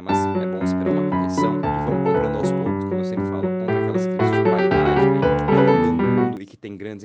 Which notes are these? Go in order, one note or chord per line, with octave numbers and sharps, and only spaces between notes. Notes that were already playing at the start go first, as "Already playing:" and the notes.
G2 A5
F#3
F#2
D3 F#3
F#2 B5
D3 F#3 B5
D2 A5
C#3 F#3
A4
D2 B4
C#3 F#3
G2
F#3
G2
F#3
A2 G4
F#3
A2 F#4
G4
F#3 A4
G4
D2 G4
F#4
C#3 G3 G4
D2 B4
C#3 G3 A4
B4
A4
E2
B2 G3
F#4